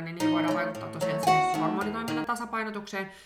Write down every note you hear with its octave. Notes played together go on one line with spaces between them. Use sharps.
A2 D#4 D#5
F#3 A3
A2
F#3 A3
G#5
E2 F#4 F#5
D#3 A3
E2
D#3